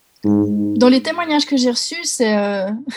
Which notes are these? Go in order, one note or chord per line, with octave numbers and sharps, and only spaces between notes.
G#2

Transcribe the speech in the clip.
Dans les témoignages que j'ai reçus, c'est